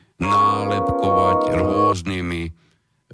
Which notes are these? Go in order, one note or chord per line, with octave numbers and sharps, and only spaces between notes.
C#3 A#4 C#5
F3 B3
C#3
F3 B3
D#3 C#5
D#5
G#3 B3 A#4 C#5
D#3
G#3 B3 D#5
C#5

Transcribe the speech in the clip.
nálepkovať rôznymi e,